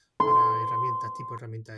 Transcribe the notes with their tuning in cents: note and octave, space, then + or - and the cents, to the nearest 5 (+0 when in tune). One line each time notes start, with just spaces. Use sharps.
C6 -15